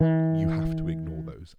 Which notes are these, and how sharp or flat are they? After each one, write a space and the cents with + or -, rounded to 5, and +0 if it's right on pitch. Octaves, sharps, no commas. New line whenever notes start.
E3 -40